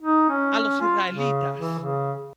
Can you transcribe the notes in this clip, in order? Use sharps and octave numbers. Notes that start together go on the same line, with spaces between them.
D#4
C#4
F4
C#3
E3
C#3